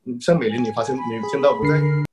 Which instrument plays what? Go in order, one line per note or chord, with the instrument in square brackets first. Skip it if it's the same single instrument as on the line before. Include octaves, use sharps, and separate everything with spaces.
[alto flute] G#5
B5
[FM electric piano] G#4
[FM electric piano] D3 C7 [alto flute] A#4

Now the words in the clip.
像美玲，你发现你见到我在，